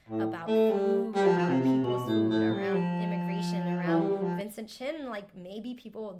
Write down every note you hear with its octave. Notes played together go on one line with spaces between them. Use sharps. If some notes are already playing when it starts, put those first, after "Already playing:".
A2
A3
G3
G3
F3
F3
C3
C3
B2
A2
A2
G3
F3
E3
G3
G3
F3